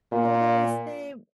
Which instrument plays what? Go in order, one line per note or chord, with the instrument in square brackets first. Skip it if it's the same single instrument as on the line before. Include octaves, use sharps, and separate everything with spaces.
[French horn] A#2